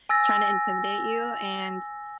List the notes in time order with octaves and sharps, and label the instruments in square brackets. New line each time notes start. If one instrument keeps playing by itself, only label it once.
[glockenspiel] G#5 E6 A6 A#6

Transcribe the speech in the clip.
trying to intimidate you. And